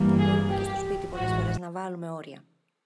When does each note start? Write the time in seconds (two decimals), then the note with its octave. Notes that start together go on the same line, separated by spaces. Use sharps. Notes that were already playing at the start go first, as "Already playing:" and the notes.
Already playing: G1 G2 E3 G3 A#3
0.18 G#4
0.50 G4
1.14 A1 G#2 E3 F#4